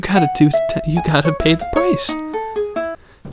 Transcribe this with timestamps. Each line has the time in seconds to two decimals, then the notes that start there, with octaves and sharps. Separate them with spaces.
0.16 F#5
0.53 E5
0.97 G#5
1.25 C#5
1.40 E4
1.61 F5
1.76 C#5
2.09 D#4
2.33 A4
2.56 G#4
2.76 E4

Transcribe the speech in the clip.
gotta do, you gotta pay the price. If